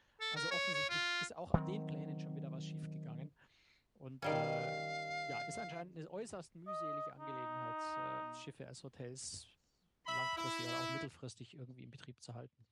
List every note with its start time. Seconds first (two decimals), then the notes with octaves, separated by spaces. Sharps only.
0.20 A4
0.36 A#4
0.51 C#5
0.74 C#5
0.90 F4
1.54 D#3 F#3 G#3 C4
4.22 D#3 G3 C#4 F5
6.67 D#5
7.19 D#4
10.06 E5 B5
10.37 E4